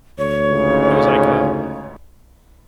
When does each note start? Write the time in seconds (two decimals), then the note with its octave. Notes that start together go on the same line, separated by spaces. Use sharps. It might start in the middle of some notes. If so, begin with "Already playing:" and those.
0.18 D2 C#5
0.50 C#2 G#2 C#3